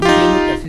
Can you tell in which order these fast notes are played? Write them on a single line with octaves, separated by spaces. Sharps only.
G4 F4 D#4